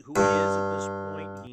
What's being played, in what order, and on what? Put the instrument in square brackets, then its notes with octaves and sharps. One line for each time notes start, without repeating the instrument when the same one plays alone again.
[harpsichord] G2